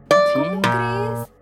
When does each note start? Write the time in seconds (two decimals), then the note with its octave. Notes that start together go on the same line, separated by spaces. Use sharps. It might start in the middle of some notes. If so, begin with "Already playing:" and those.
0.11 D5
0.64 A#2